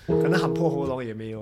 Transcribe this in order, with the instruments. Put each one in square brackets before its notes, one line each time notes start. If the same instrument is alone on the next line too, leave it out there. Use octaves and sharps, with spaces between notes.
[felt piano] E3 G#4 A#4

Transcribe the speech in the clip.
可能喊破喉咙也没有。